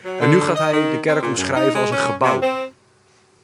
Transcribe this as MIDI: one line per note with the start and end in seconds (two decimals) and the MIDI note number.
0.05 0.19 54
0.21 0.54 50
0.55 0.68 75
0.73 0.99 51
1.09 1.20 60
1.23 1.34 46
1.38 1.52 42
1.56 1.70 63
1.75 1.88 56
1.91 2.15 61
2.23 2.36 48
2.42 2.64 60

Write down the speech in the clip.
En nu gaat hij de kerk omschrijven als een gebouw.